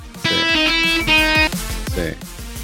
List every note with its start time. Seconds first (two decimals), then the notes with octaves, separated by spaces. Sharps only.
0.25 E4
0.55 D#4
0.66 E4
1.08 D#4